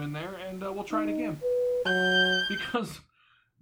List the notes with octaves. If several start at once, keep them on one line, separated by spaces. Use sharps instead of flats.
D#4
B4
F#3 G6